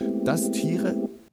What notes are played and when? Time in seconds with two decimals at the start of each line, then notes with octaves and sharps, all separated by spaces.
0.01 G#3 A3 B3 C4 E4 G4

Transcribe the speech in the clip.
dass Tiere